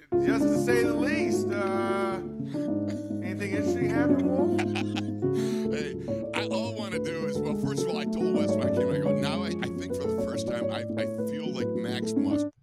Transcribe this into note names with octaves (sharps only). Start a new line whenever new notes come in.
C#2 F4
C#2 C#4
G#3 D4
C#3 F4
C#2 F#4
C#2 D4
G#2 D4
A3
F4
G#2
F#4
A3
F4
G#2
F#4
A3
F4
A3 F#4
A3 F4
D2
A3
C#3
F3 D4
G#2
G#3
G#2
G#2
G#2
G#3
F#2 D4
F#2 F4
C#3 F4
F#2 D4
F#2 C#4
F#3 D4
G#2 F4
G#2
G#2
G#2
G#2
G#2
C#3 F#4
A3
A3
C#2 A4
F#3
C#2
A2 C#5
A3 D5
A2 B4
A3 C#5
A2
A2
D2 B4
D2 B4
G#3 B4
D2 A4
G#3
C#3
F#3 A4
A3
A3
F#3 F#4
G#2 D5
A3 C#5
F#2 D5
F#2 B4
D3 B4
G#3 C#5
F#2
G#3
F3
F#2
F#2
F#2 B4
A3 A4
F#2 C#5
A2 C#5
F#3 D5
A2 C#5
A2 D5
A2
C#5
A2
A3 B4
A3
F#3
A2 B4
F#3
A2
A3 A4
G#2 C#4
D4